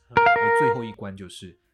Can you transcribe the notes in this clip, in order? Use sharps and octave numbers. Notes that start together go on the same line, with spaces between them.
A#4
F5
A#4